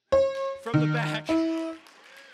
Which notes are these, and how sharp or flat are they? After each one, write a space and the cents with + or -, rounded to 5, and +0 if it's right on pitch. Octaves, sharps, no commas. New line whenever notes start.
C#5 -40
D#3 -35
E4 -20